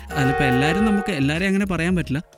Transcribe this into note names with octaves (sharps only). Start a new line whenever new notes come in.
G4 A4 A#4 C#5 D#5 F#5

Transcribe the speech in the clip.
അതിലിപ്പോൾ എല്ലാവരും നമുക്ക് എല്ലാവരെയും അങ്ങനെ പറയാൻ പറ്റില്ല.